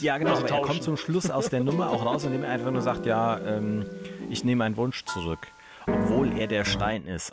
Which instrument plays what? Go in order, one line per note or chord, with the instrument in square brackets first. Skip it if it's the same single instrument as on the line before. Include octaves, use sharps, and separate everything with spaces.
[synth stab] D#4 E4 G4 B4 C#5 D5
[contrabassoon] A#2 [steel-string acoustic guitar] A3 D4 B4 [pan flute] F4
[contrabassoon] A#2 [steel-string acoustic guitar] G4 C#5
[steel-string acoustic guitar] D4 F4 C5 [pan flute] B4
[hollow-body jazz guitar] F3 G3 G#3
[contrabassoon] A1
[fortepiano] A5 B5 F6
[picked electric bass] A1 F#3 A#3 [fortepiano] G#3 D#4 B4
[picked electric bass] A1 G2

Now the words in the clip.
Ja, genau, also aber er tauschen. kommt zum Schluss aus der Nummer auch raus, indem er einfach nur sagt, ja, ähm, ich nehme meinen Wunsch zurück. Obwohl er der Stein ist.